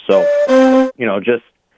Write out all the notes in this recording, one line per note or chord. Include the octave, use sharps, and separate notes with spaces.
D5
C4 C5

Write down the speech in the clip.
So, you know, just